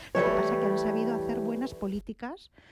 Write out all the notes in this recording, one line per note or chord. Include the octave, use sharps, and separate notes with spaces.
E3 G3 A3 C#5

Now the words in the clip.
Lo que pasa que han sabido hacer buenas políticas